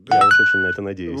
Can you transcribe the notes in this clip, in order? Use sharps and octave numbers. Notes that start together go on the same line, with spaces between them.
F#5
E6
F#6